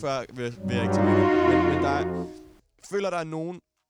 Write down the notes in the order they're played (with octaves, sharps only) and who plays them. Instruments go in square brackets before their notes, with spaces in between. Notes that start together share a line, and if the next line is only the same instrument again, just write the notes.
[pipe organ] G2 F#3 G3
[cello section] D#4 F4 F#4
[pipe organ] F2